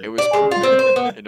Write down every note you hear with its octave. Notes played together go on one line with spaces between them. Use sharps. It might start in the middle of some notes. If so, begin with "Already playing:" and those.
D5
G#3
F4
C4
C5
B3